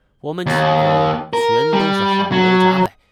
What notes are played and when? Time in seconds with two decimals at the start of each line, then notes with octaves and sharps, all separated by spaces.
0.46 D#2
1.33 A#4
1.73 G3
2.32 F#3